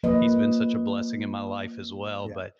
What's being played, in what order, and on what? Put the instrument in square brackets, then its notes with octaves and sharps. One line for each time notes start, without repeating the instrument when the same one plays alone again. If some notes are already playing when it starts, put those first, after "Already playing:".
[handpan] F3 A#3 B4 D#5